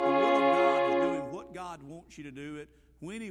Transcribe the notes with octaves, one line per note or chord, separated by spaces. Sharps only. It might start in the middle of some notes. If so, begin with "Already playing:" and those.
Already playing: C#4 F4 G#4